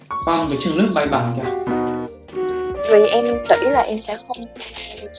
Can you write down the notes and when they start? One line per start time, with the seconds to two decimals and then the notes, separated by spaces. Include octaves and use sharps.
0.11 C#6
1.13 A#2
1.42 F#4 G4
1.67 B2 B3 D#4 F#4
2.34 F#4
2.78 D5
3.47 A#4